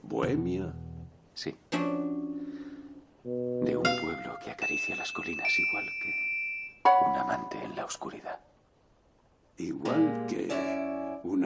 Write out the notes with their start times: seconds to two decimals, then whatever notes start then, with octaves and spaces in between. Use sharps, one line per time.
0.23 E2 B2
1.72 F3 C#4 D4 F#4 E5
3.25 B2
3.85 F5
4.62 E7
5.45 D7
6.85 C#5 F#5 B5
9.85 A#2 G3 G#3 A#3
10.50 F#2 C#4 E4 D5